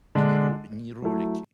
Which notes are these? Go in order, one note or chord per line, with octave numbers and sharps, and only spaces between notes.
D3 G#3 D4
F#3 A3 E4 A4